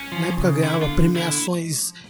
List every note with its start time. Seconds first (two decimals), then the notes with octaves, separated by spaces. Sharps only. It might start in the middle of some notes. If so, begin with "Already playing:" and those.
Already playing: C#4
0.12 F3
0.37 C#3
0.63 D3 E4
0.81 F4
1.15 D3 E4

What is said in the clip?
na época ganhava premiações